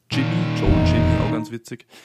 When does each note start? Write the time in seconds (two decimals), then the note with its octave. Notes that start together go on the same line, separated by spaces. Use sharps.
0.12 A#2 D#3
0.66 F1 E2 D#4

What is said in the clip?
Jimmy, Joe und Jimmy, auch ganz witzig.